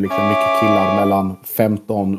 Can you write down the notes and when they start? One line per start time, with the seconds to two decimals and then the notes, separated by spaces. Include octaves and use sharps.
0.10 C#4 E5 D6